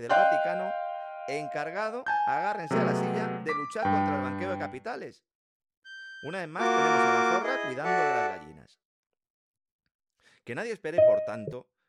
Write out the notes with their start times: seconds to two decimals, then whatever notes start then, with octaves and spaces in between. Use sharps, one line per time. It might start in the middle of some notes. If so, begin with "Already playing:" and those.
0.10 D#5 F5 G5 C6 F#6 G6
2.06 G#5 A5 G6
2.71 C3 F#3 G#3 A3 B3 C4
3.49 D6 B6
3.83 G2 G5
5.85 G6
6.59 A#3 F4 F#4 A#4 D6
7.43 E4 G#4 D#5
7.84 F#4 A4 D5 E5 F#5
10.98 D#5